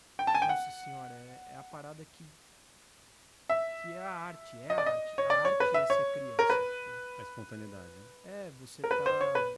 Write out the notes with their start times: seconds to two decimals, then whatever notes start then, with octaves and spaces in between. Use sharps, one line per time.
0.19 G5
0.27 A5
0.35 G#5
0.42 G5
0.49 F#5
3.49 E5
4.70 D#5
4.78 D5
4.86 D#5
5.18 C#5
5.30 D5
5.45 C#5
5.60 B4
5.74 E5
5.90 C#5
6.39 A#4
6.50 B4
8.84 A#4
8.91 B4
9.06 C5
9.21 C#5
9.35 B4